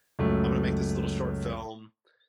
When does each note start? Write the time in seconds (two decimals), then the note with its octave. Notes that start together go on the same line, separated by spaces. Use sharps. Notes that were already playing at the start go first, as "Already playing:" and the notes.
0.19 C#2 F#2 A3